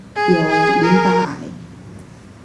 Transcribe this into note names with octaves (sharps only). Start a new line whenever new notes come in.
G#4
G#4
A#4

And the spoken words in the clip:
有淋巴癌。